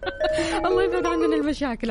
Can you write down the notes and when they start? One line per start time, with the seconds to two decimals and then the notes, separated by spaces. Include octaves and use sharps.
0.03 C#5
0.20 D#5
0.38 E4
0.52 G#5
0.70 A#4
0.92 B4
1.05 C6
1.21 A4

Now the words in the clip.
الله يبعد عننا المشاكل.